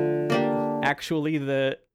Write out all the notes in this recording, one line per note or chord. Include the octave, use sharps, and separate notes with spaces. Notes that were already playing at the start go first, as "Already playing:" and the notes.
Already playing: D3 F3 A3
A#3 D4 G4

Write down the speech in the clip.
actually the